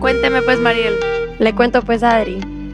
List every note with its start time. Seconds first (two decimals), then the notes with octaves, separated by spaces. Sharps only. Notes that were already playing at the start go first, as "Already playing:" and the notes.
0.04 A#4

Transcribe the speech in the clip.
Cuénteme pues, Mariel. Le cuento pues a Adri.